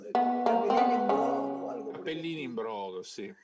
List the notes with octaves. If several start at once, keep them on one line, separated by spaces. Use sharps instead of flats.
B3
A#3
C4
B3
C#3 C#4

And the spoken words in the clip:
Capellini in brodo o algo. Capellini in brodo, sì.